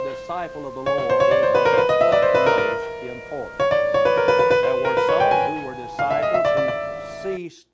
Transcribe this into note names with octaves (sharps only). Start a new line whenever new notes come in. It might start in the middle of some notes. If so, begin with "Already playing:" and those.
Already playing: C5
C#5
C#5
C5
C#5
D5
C5
B4
A#4
C5
B4
D#5
E5
D5
C5
B4
A#4
A#4
C#5
D5
C#5
B4
A#4
B4
B4
B4
C5
A#4
B4
C#5
G5
G#5
F5
E5
D#5
E5
D5
D5
D5